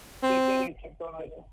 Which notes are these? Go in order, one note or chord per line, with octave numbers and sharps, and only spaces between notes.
C4